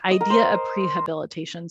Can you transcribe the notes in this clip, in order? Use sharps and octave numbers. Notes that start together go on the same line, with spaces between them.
D#5
A#4
C5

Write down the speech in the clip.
idea of prehabilitation.